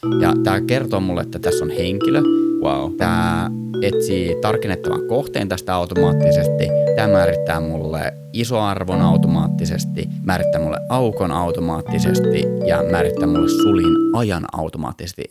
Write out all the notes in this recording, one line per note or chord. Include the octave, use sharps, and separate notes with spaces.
B2 A3 E4
F#4
E4
A4
F#4
B4
E4
D4
E4
B2 A3
F#4
A4
B4
B4
A4
F#4
D3 A3 A4
D5
B4
D5
B4
D5
B4
D3 F#3 A3 B4
D5
B4
B4
B2 F#3 A3
F#4
B4
A4
B4
D5
B4
B4
A4
D4
E4
E4
E4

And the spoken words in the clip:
Ja tämä kertoo mulle, että tässä on henkilö. Wow. Tämä etsii tarkennettavan kohteen tästä automaattisesti. Tämä määrittää mulle isoarvon automaattisesti, määrittää mulle aukon automaattisesti ja määrittää mulle sulin ajan automaattisesti.